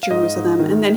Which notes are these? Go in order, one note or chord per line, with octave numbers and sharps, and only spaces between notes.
F5
G#2 D#5
G#2
D#3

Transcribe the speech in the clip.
Jerusalem. And then